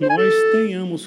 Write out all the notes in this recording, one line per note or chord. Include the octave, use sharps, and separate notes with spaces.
C5
G#5
A4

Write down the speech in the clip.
nós tenhamos